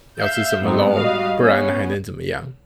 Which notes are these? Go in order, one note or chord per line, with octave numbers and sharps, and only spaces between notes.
E5 F5 G6
G#2 F#3 B3 C4 D#4
G3 F#4 D#5 F5
B3 C#4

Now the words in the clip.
要吃什么喽。不然还能怎么样？